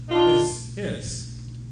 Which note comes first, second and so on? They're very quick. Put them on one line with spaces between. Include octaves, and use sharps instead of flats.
D#4 F4 D4